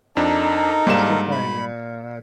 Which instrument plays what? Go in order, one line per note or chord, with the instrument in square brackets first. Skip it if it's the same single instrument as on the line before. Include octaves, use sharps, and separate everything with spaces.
[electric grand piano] F2 D4 [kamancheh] D#4 [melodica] A4 A#4
[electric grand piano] G#2 E7 [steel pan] G3 A#3
[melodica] B5